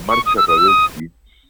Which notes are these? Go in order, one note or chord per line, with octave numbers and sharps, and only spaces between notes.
C#6
D#6
E6
D#6
E6
D#6